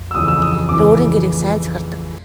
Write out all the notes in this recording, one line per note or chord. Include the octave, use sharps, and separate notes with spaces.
E6
F2 C#3 E3 D#6
E6
D#6
F2 C#3 E3 D6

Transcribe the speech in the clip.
Тэр өөрийн гэрийг сайн захирдаг